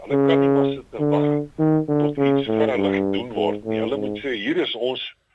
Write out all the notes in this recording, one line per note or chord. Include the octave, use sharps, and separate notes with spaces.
C#3
D3
D#3
D3
C#3
A2
G2
G#2
A2
G#2